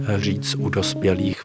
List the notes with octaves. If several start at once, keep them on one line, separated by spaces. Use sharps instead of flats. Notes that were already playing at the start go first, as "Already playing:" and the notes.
Already playing: C#3 C#4
G#3
C#3
G#3
C#3 D#4
D#4
F#3
C#4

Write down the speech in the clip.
říct u dospělých